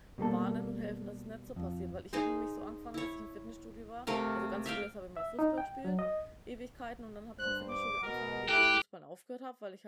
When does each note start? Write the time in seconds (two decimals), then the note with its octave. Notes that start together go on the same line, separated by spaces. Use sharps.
0.18 B2 G3 A#3 A4
1.56 F2
2.13 D#4 G#4 C5
2.94 E4 C#5
4.07 C3 A3 A#4 F5
4.66 E5 F5 G5
5.17 E5
5.39 D#4
5.58 G5
5.85 F#3
5.99 D#5
7.39 G2 C5 F#6
7.69 D6
8.03 B2 A#4
8.49 A3 E4 G4 A4 F#6